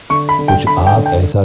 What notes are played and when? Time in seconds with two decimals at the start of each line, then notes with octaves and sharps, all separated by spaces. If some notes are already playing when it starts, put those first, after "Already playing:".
0.10 D3 C#6
0.29 B5
0.39 D3
0.48 G5
0.67 D3 B5
0.87 G5
0.96 D3
1.06 G5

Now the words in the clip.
कुछ आप ऐसा